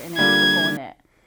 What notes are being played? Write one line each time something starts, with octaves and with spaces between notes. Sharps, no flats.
D3 G3 A#3 D4 F4 G#6